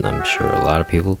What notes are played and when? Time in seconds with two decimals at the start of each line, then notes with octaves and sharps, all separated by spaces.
0.03 G#4
0.11 E5
0.19 F#4
0.27 G5
0.35 G4